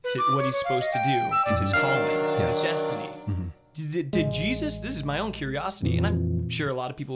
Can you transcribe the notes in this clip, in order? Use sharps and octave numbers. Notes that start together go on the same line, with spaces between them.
B4
D6
C#5
C#5
F5
D#5
G5
E6
D5
D#3 F#3 D4 F5
A1 G#3
F2 A#2 E3 F3